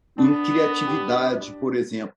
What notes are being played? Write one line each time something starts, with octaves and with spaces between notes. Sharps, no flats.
B3 D4
G4